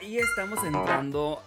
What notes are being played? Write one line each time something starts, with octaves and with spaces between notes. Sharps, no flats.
F6 C7
B5
F#2
F3 G#3 D#4